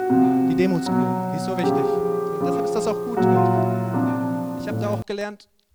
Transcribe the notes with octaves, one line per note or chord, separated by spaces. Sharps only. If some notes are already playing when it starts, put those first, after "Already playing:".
Already playing: F#4
C3 F3
B2 F#3
C#3 F3 G4
C#3 F3
A#2 F#3 F#4
F4
E4
C3 F3 D4
A2 F3